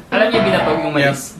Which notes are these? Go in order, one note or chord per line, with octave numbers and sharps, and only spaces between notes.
A#3 C4
C#2 B2 E4 E5
D5 E5 G#5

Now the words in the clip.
Alam niyo, binatog yung mais.